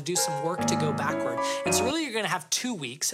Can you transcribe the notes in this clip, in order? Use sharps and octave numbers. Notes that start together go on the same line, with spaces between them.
A#4 C5 G#5
G#1 A#3 D5 G#5
C#4 E4 C#5
C#5 B5 D6
F#2 F#3 D4 D#4 F5 D#7